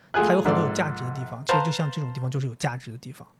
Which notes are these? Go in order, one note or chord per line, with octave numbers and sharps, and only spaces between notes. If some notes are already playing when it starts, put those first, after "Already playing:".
A3 F4 G#4 G#5 F#6
A#1 G#2 A4 D5 C6
B4 C5 F5 A5 A#5 C6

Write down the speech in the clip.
它有很多有价值的地方。其实就像这种地方就是有价值的地方。